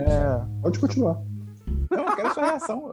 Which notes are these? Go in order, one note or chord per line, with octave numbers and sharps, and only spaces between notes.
G#2
C#2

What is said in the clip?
É. Pode continuar. Não, eu quero sua reação.